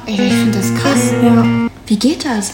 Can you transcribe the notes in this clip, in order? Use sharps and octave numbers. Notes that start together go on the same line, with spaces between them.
B3
A#2 A#3
A#3
A#2
A#3
C#4
A#2 B3
A#3
A#2
A#3